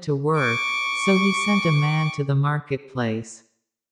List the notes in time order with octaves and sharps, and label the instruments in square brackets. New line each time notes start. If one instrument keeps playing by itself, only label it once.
[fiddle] C#6 D6